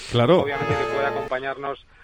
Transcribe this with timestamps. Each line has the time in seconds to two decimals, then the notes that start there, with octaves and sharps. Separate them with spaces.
0.12 D#3
0.50 A#2 A#3 G#4 A4 A5
0.88 G#3